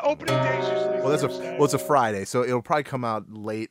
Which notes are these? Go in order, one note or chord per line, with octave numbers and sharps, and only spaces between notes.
C3 F#3 D#4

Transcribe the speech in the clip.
I'm Opening day worried. usually Well, that's Thursday. a well, it's a Friday, so it'll probably come out late.